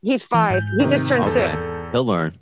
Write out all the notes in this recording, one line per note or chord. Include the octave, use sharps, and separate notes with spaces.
E3
G#2 G6
C3 D#3
E2 A4